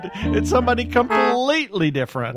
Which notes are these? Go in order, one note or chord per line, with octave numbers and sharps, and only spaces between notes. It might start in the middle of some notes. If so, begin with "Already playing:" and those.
E2 A#3 D4
A3 G#4 A#5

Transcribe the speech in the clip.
it's somebody completely different.